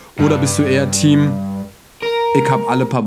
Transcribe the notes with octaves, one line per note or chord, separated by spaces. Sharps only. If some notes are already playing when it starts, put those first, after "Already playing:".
G2
A#4